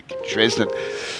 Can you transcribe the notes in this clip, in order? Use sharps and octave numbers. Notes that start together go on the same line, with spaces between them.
C5
A#4
G4
G#4
A#4
C5
G#4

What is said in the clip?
ich weiß nicht.